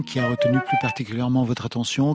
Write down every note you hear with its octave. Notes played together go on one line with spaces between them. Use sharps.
D#5
D5
F#4
G5
A5